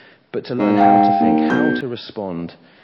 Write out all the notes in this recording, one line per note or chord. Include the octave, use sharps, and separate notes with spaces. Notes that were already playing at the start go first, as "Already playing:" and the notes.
G#2
F5 G5
D#2
B1 G6